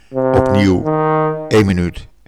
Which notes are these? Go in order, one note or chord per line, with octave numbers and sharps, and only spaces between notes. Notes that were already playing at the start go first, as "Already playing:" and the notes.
C3
D#3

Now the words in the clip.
opnieuw één minuut